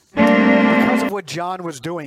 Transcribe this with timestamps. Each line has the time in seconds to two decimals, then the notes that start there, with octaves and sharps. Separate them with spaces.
0.15 G3 A3 A#3 C4 D4